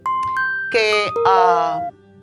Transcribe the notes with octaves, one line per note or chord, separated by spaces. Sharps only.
C6
G6
D#6
A#4
F5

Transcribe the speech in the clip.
que ah,